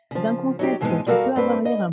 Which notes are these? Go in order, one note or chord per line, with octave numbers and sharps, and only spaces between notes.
C#3 F3
F#3 D#4 G4
G#2 E3 F3 G#3 B3 D#4
G3 F#4 A4 A#4 F5
G2 C4 B4
D#5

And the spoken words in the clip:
d'un concept qui peut avoir l'air un